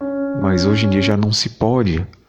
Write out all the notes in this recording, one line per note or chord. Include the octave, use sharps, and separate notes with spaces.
C#4
C#4
C#4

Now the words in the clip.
mas hoje em dia já não se pode